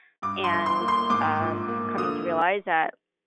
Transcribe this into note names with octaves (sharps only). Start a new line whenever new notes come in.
G2 D6
C6
G1
C6
A#3
C6
G#2 D6
A#1
A#3
D3 D#6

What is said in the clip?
and uh, coming to realize that